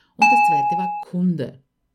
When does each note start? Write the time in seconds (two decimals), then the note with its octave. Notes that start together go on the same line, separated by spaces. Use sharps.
0.22 G#5 E7